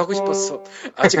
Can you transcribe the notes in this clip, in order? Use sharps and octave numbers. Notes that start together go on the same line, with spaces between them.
G3